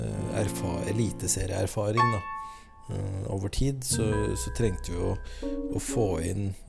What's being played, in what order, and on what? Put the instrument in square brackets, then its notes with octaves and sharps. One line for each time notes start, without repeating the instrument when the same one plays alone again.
[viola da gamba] A#2 F3 C#4
[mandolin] A5 C#6
[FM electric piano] E2 C3 E3 A#3 A#4 G6
B1 G#4 B4 B5 G6 G#6
C#4 D4 A#4 C#5
C#4 G#4 C#5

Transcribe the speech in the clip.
erfa eliteserieerfaring da. Uh, over tid så, så trengte vi å, å få inn